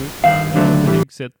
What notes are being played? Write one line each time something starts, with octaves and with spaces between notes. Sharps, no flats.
G2 D#3 F5
D#2 D3 F#3 A3
A2 E3 G3